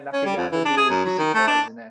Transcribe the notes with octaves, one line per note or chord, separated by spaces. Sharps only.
C#4
G3
F2
E3
D4
G#4
F#2
F#3
D#3
A3
D4